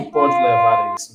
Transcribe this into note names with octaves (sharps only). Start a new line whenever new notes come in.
F4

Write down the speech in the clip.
pode levar a esse